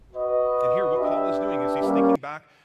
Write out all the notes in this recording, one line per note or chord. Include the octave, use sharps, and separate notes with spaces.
F#4 B4 D#5
D4 G4 B4 E5 G5
G3 A#3 C#4